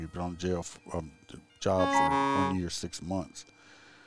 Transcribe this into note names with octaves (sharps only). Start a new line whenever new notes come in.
C#4
G#5 A#5 B6
C#3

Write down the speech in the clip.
He'd been on jail for, um, job for one year, six months.